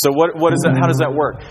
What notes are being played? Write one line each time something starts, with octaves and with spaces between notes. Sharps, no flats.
C#3
F3
C3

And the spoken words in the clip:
So, what, what is that, how does that work?